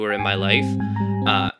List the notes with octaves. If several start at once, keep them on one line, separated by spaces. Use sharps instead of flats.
G5
G#2 G#5
G3
C4
G#2 G#5
G3 A#5
C4 G5